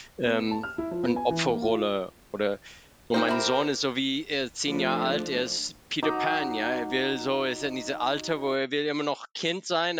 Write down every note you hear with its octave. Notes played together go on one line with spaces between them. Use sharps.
B3
E7
A5
F6
E4
F3
B3
G#5
E3
A#3
F4
C2 C4 D#4 G4 A#4 C5
E5 B5
F3 A3 D4
F#3 D#4 D6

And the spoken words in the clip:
ähm, eine Opferrolle oder so, mein Sohn ist so wie er ist zehn Jahre alt, er ist Peter Pan, ja. Er will so, er ist in diesem Alter, wo er will immer noch Kind sein,